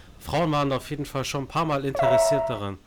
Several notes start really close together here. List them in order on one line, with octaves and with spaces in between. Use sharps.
C#5 E5 A#5